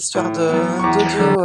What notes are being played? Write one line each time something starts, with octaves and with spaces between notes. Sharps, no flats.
A2
F#3 B3
C#6
E2 D6
D3 F#3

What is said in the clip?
histoire d'audio.